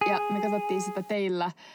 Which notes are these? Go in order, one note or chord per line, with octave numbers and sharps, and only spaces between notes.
G#4